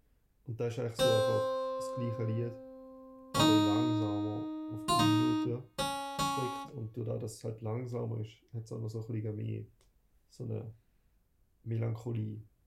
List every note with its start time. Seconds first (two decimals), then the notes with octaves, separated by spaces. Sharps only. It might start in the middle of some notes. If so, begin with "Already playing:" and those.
0.99 C4
3.35 C#4
3.39 D#4
4.88 F4
4.99 D#4
5.79 C#4
6.19 C#4